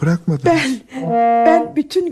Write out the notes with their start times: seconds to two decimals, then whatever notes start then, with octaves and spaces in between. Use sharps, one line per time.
0.94 C4
1.00 E3
1.05 A#3